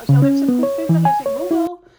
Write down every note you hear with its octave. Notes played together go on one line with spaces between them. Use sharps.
C#3
C#4
B3
C#5
E3
G#5
C#5
E4